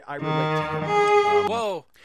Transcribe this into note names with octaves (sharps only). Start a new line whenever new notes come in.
D#3
G#4